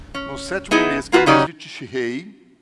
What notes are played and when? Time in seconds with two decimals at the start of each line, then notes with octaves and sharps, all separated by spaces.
0.15 C#4
0.71 B3 D#4 E4 G#4
1.12 A#3 F4 F#4 A4 B4
1.26 C#3 F#3 C#4 D#4 G4 D5